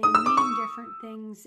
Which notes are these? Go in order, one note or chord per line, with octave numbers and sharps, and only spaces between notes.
D#6
E6
D6
C#6